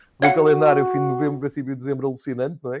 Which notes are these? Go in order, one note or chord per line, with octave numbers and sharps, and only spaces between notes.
F#4 C#5 F5 F#5